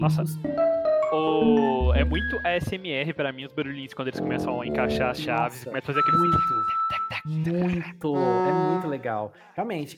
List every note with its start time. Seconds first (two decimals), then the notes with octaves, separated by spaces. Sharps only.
0.01 D#3
0.45 D4
0.58 E5
0.85 D#5
1.03 C#6
1.27 A4
1.41 A#3
1.57 A5
1.81 D2
1.95 B3
2.14 G#6
4.13 F1
4.65 D2
5.94 E6
8.14 F#3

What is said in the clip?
Nossa. O... É muito ASMR para mim os barulhinhos quando eles começam a encaixar as chaves, começam a fazer aquele muito, muito, é muito legal, realmente.